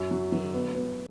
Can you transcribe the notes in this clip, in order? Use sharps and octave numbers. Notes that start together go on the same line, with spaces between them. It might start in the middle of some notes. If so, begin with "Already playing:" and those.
Already playing: F#2
F#3
F#3
B3
B3